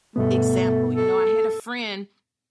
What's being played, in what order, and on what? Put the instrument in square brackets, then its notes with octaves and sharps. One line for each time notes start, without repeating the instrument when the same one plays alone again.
[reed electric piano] G2 B2 B3 [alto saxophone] A3
[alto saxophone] A4